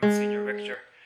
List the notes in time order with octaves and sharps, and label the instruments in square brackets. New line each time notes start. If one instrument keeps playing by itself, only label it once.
[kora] G#3